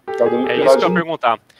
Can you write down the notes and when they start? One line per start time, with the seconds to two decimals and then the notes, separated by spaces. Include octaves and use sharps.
0.08 G4 A4
0.26 G#4
0.44 G4 A4
0.62 G#4 A#4